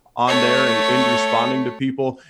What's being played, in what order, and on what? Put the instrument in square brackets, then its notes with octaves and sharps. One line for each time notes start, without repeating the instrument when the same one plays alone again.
[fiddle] A3 C#5